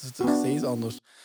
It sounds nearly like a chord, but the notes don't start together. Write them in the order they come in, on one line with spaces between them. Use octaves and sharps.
F#4 B3 D4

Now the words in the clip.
ich sehe es anders.